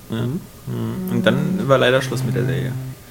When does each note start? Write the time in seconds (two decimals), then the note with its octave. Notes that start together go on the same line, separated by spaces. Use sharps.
0.92 F#3
1.66 C3